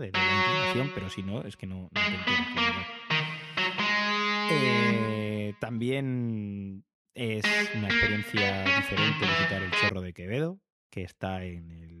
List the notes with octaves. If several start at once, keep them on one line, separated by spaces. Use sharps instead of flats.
F#3
G#3
B3
A#3
D#3
F#3
G#3
G#3
A#3
B3
C#4
D#3
F#3
E3
G#3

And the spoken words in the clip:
De, la inclinación, pero si no, es que no, no te enteras, la verdad. Eh, también es una experiencia diferente visitar el Chorro de Quevedo, que está en el